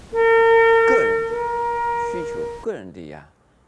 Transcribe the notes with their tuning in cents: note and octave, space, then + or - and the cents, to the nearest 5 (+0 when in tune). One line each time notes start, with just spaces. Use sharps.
A#4 -40
A#4 +20